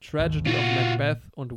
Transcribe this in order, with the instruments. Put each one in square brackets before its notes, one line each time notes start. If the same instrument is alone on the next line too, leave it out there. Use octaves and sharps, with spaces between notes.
[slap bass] G#1 D#2
[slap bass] A#2 C#3 B3 [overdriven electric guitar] F4 F#4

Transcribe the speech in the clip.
Tragedy of Macbeth und